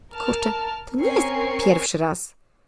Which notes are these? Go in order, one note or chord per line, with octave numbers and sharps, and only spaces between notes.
A#4 A5 F6
C4 C#4 A#4 G#5 C#6 C7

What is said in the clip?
kurczę, to nie jest pierwszy raz,